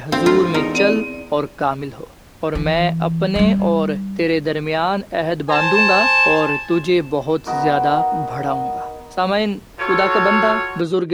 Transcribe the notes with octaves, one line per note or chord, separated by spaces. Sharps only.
D2 C4 C5 F5
A3 F4
G#2
E2 D#4 A#4
C4 D5
E3
G3 D#4
C5 G#5 A5
B3 D#4 F#4 A#4
F4 F#4 A4 C#5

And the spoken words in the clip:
حضور میں چل اور کامل ہو اور میں اپنے اور تیرے درمیان عہد باندھوں گا اور تجھے بہت زیادہ بڑھاؤں گا۔ سامعین، خدا کا بندہ، بزرگ